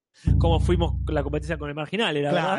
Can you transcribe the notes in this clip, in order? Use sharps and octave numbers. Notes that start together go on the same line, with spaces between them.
C2 F#2 B2 D3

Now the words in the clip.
como fuimos con la competencia con el marginal, era verdad.